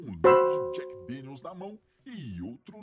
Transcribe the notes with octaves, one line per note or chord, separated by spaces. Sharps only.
F#4 C5 B5 E6